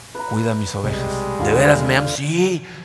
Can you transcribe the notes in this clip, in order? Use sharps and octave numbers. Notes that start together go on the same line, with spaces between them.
B4 A#5
B1 C3 G3 G#3
D#2 D3 F4